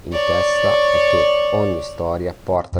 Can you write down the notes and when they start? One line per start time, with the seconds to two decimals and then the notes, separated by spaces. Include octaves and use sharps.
0.13 C#5 D5